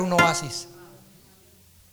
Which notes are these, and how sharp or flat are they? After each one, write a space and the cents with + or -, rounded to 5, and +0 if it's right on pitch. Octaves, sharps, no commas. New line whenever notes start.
F4 -10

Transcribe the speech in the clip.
un oasis?